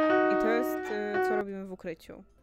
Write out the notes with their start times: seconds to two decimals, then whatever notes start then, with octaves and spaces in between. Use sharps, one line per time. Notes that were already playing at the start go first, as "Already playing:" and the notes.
Already playing: D#4
0.10 F#4
1.14 F#4